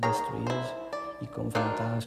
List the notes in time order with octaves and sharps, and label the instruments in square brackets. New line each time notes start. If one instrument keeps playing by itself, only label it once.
[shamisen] D#3 G#4 C#5 [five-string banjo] A#5
[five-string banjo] E4 C5
D5
[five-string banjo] D#3 D4 F4 [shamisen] F3 F#3 A#3